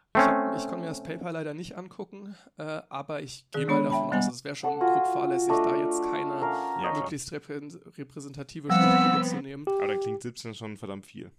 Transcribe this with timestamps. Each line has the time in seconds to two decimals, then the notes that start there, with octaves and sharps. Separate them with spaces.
0.15 A3 C4 C#4
3.54 D#3 G#4
3.67 D#3 G#3 B3 D4 C#5 B5
3.90 E5 G5 A5 B5
4.12 G3 B3 D#5 F#5 G#5
4.63 A4 F#5
4.81 F4 F#4 G#5
5.49 A3 D4 D#5
6.41 C#4 A#4 F5
6.84 A#4 C#5 D#5
8.70 F3 G3 B3 C4 F#5 E6
9.67 G4